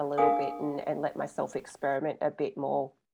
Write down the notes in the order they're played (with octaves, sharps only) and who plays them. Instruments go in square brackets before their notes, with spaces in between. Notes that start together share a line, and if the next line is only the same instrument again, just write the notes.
[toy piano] D4 G#4 A#4 F5 G#5 D#6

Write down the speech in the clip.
a little bit and, and let myself experiment a bit more